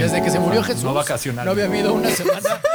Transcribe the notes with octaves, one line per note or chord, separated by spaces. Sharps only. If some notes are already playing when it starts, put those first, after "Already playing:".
F#3 A3 C#4
E3 G#3 B3 D4 F#4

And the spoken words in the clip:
Sí, sí. Desde que se murió o sea, Jesús, no, vacacional. no había habido una semana